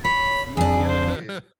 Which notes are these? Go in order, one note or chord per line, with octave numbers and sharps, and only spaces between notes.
C#5 B5
F2 D4 G#4
C5